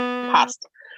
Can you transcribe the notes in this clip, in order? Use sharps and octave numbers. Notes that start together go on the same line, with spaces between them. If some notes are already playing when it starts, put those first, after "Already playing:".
Already playing: B3